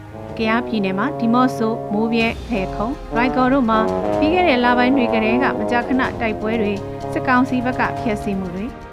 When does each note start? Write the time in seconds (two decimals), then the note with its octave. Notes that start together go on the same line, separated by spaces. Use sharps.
0.12 A2
0.42 B2
0.72 C#3
1.91 D3
2.51 C#3
3.12 D3
3.72 F#2
4.02 G#2
4.31 A2
4.61 G#2
4.91 A2
5.21 B2
5.51 G#2
5.81 F#2
6.11 F2
6.41 F#2
6.71 C#3
7.01 C#3
7.31 C#3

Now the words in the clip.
ကြားပြည်နယ်မှာဒီမော့ဆိုမိုးပြဲထေခုံရိုက်ကော်တို့မှာပြီးခဲ့တဲ့လပိုင်းတွေကတည်းကမကြာခဏတိုက်ပွဲတွေစစ်ကောင်စီဘက်ကဖျက်ဆီးမှုတွေ